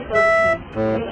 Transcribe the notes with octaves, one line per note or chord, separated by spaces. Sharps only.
E5
A2